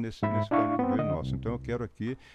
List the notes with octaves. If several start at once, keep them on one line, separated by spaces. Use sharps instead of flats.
G#2 E5 B5
D4 E4 F5 C#6
B3 C4
D3 D#5
C2